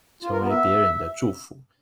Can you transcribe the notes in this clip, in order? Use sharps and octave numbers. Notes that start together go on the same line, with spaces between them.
F4
A#4
B3
E5